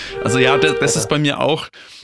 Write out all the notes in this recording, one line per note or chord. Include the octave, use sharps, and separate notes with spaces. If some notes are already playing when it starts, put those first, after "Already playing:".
G4 A#4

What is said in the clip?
Also ja, das, das ist bei mir auch